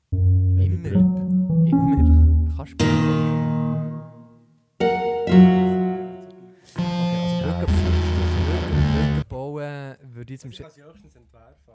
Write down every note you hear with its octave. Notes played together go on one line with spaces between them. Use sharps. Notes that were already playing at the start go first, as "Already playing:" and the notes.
F#2
F#3
E3
C#4
D#2
A#2 D#3
A#4 F#5
F#3 F4 E5
F3
E2 G3
D2